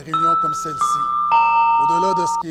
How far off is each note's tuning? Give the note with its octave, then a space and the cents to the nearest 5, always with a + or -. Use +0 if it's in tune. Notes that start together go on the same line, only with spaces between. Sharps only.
E6 +0
D6 +25
A#5 -20